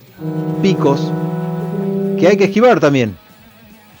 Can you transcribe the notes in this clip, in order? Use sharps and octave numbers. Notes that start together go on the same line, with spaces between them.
D#3 E3 F#3
G3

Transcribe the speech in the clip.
picos que hay que esquivar también.